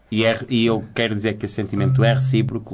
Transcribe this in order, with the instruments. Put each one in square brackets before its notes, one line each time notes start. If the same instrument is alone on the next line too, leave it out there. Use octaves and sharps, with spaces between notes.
[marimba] C3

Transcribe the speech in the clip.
E, é, e eu quero dizer que esse sentimento é recíproco,